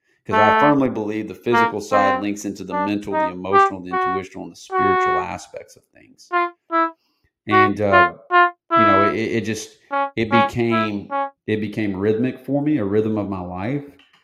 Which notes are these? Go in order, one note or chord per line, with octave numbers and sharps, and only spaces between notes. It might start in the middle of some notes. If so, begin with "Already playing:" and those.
A3
A#3
C4
D4
D#4
G4
F#4
F#4
F4
E4
F#4
F4
F4
E4
C#4
C#4
E4
C#4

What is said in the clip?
Because I firmly believe the physical side links into the mental, the emotional, the intuitional, and the spiritual aspects of things. And uh, you know, it, it just it became it became rhythmic for me, a rhythm of my life,